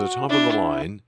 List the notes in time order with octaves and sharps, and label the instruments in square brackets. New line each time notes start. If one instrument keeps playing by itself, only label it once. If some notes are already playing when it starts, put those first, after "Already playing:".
Already playing: [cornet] F#4
[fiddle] D4 [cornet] E4